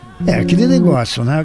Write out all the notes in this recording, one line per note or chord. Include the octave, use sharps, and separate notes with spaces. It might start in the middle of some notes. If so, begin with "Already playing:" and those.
F3
C#4
F3
F3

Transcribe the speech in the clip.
É aquele negócio, né?